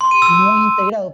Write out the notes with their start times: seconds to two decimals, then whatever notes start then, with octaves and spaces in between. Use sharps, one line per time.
0.01 C6
0.11 D#7
0.22 E6